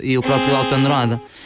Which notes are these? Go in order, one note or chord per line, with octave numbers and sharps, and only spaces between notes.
C4 G#4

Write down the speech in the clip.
e o próprio Alpendurada.